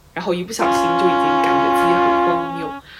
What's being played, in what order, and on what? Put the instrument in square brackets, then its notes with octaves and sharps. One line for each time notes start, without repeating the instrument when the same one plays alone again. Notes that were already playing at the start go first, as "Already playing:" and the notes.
[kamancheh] C#4 [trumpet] F4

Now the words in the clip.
然后一不小心就已经感觉自己很荒谬。